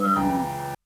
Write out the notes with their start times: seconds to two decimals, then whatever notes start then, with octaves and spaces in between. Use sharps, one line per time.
0.16 C#2 C#3 E3 G5 A#5
0.30 G5 A#5